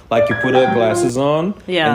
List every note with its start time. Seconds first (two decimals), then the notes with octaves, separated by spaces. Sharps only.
0.16 D5
0.31 G#6
0.43 G4
0.55 G5
0.68 F#3
0.90 F4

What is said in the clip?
Like you put a glasses on, Yeah.